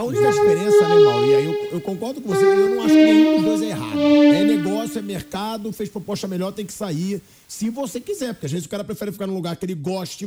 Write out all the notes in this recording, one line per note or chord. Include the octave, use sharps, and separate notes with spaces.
G#4
G#4
G4
D#4
D4